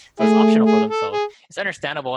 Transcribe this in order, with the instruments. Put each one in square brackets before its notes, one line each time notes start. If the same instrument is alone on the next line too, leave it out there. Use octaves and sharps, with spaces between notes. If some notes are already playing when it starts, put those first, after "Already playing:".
[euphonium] A3 [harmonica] E4 G#4
[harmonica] G#4
A4
G#4